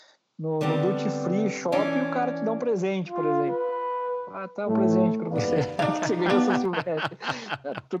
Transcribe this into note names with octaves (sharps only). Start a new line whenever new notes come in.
D3 G3 B3 C4 D4
E3 C#4 D4 D5
F4
B4
A2 A3
F#1 D#2 B3 B4 D5 F5
D4 D#4 F5
B3 D4 F4 G4 B4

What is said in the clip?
No, no Duty Free Shop, o cara te dá um presente, por exemplo. Ah, tá um presente para você. que você ganhou seu Silvestre.